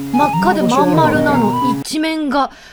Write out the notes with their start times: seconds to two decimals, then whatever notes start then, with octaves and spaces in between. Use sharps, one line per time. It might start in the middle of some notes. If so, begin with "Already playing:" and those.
Already playing: C#3
0.14 G#5
0.34 A#5
0.54 D#5
0.74 C#3 C#5
0.93 D#3 D#5
1.14 B2 D#5
1.33 B2 A#5
1.53 B5
1.61 C#3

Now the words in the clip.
真っ赤でまん丸なの、一面が。